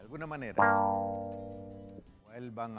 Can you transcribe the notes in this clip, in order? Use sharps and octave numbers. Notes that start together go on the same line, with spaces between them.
G2 A#3